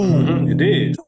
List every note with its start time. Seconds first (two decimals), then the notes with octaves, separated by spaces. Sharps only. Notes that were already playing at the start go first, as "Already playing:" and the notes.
0.09 C3 E3 B3 D4